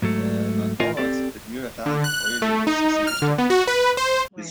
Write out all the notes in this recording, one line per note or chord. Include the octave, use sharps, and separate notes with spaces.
G#2 F#3 A3
A2 F4 A#4 D#5 G#5
C4 G4 A4 D5
D3
F#6
A3
D#4
F6
D3
B3
F#4
B4
C5